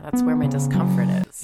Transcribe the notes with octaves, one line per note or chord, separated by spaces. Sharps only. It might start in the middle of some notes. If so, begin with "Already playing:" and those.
B3
C#3
F#3